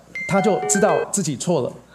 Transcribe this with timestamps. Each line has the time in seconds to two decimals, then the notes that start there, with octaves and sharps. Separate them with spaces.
0.15 C7
0.38 F#5
0.62 G#4
0.75 G6
0.89 A#4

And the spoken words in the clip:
他就知道自己错了。